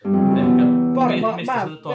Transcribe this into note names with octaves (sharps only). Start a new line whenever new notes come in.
G2
F2
C#3
F#2
E2